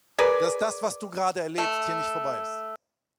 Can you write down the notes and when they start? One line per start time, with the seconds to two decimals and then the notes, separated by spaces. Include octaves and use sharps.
0.18 G#4 A#4 B4 D5
1.58 A3